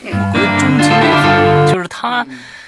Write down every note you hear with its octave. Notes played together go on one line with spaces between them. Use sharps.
G2
G2 A#3 D4
D3
D3 D4 F4
F4 A4
D3 E4 G4
D4 F4
G2 F4 A4
D3